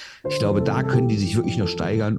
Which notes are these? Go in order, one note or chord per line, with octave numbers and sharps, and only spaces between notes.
D3 C5
E2
C3 A4
C2
A4
E3 G4
G2
E3
F2
F2 A4
G1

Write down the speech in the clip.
ich glaube, da können die sich wirklich noch steigern.